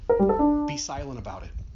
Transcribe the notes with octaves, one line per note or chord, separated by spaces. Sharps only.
A#4
G3
A4
D4